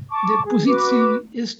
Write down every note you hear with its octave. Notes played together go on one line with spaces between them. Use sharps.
A5 C#6 D6
G#4
F#4 B4 D6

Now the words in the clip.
de positie is